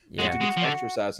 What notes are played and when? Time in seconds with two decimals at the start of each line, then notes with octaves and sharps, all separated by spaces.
0.19 G#3 F#4
0.41 G#3
0.57 F3
0.65 D3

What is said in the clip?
to- yeah. to get some exercise